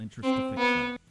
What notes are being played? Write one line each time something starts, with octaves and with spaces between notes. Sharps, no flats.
C4
B3